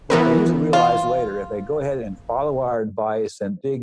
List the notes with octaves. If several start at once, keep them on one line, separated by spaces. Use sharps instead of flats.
E3 B3 A#4
F4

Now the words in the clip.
What they usually realize later, if they go ahead and follow our advice and dig